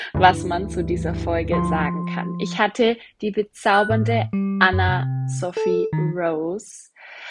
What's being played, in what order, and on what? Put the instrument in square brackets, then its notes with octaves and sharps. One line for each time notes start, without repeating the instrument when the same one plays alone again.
[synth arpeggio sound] D2 G2 E3
[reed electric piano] F3 C6
[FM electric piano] F#6
A2
G3
F#2
C3
A4
D#3